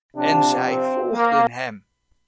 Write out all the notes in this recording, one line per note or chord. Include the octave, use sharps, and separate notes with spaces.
C3 F3 D4
C4
A#3